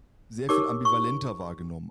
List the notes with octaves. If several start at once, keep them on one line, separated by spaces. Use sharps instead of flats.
D#4 G4 A#4 C#5 D6
C#6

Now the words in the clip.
sehr viel ambivalenter wahrgenommen.